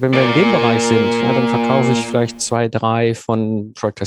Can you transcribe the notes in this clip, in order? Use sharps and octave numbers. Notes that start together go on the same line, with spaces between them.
A#2 D5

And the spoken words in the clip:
wenn wir in dem Bereich sind, ja, dann verkaufe ich vielleicht zwei, drei von Project